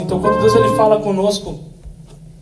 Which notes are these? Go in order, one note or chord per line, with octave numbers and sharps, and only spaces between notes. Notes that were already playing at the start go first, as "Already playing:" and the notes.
Already playing: F#3
D2
A3 C5
A#1
C4
D3
D3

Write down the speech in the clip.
Então, quando Deus ele fala conosco